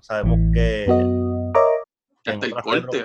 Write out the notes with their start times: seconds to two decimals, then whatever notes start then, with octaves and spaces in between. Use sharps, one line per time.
0.23 A1 E3
0.86 F#2 B3 F#4 D#5
1.55 A#4 C#5 D#5 E5 A#5 D6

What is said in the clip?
Sabemos que. Hasta el corte.